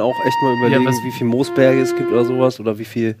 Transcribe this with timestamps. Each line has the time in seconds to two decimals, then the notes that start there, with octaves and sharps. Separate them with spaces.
0.12 A#5
1.44 F4